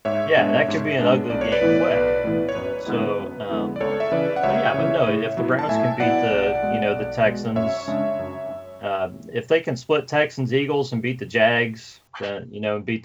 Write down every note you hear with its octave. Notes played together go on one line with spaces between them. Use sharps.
G#2 C#5 E5
G#3 B3 D4
G#2
G#3 B3 D4
B1 D5
C#5
B4 D5
A2 E3 B3 E4
B1
A2 E3 B3 E4
C#5
F#2 B4
D3 G#3 B3 E4
F#2
D3 G#3 B3 E4
D5
C#2 A4 C#5
E5
C#3 E3 B4 D5
F#5
C#2 C#5 E5
C#3 E3
A2
F#3 B3 E4
A5
A2 E5 G#5
F#3 B3 E4 D5 F#5
B1
B2 G#3
B1
B2 G#3
F#2 C#5 E5
C#3 G#3 D4
F#2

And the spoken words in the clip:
yeah, that could be an ugly game quick. So, um, so yeah, but no, if the Browns can beat the you know the Texans, uh, if they can split Texans Eagles and beat the Jags, then you know beat